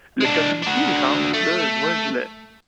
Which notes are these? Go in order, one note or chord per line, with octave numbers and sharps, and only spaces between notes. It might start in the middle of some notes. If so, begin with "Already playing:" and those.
G#3 D4
D4 F#4
A3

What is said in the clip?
le communiqué, il rentre, là, moi, je le,